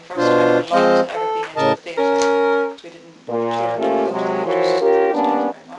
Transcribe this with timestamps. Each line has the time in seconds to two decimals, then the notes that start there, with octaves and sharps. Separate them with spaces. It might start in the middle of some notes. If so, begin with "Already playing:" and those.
0.17 B2 D4 F4 C5
0.73 F3 G#3 C4 C5 D#5 F5
1.15 A4
1.56 A2 C#3 A#4 D#5 A5
1.97 C#4 A#4
3.28 A#2
3.77 A#2 A3 A#3 C#4 F4 G4
4.09 C3 F#3 G#3
4.44 E3 F3 F#4 A#4 C5 C#5
4.80 C#4 F4 G4 A#4
5.13 G3 A#3 B3 C#4 D4